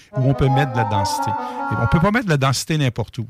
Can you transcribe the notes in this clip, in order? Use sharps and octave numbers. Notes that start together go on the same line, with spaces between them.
G#3 E5
D#5
B3
G#5
C4
C4 A5
A#5
A5
D4
A#5
A5
C#4 A#5
A5
B3
C#4 A#5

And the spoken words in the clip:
où on peut mettre de la densité. Et on peut pas mettre de la densité n'importe où.